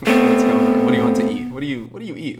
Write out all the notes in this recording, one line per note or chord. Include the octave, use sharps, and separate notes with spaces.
A3 B3 C4